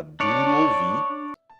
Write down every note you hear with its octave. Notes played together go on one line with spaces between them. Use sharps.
D4 C#5 D5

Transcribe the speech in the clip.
duro ouvir.